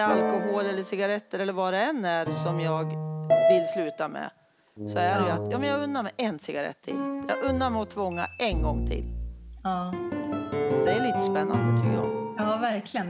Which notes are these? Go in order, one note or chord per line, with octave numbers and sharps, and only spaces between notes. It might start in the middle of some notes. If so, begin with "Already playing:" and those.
A3 D#4 A4 C5 D5 F#5
D#3
E5
G#2
C#4
C5
F2
E7
A#1
F4
D4
E5
D3
C3
F#5
G3
A#2
D2
A#4
D4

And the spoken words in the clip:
är alkohol eller cigaretter eller vad det än är som jag vill sluta med så är det ju att ja, men jag unnar mig en cigarett till. Jag unnar mig att tvånga en gång till. Ja. Det är lite spännande tycker jag. Ja, verkligen.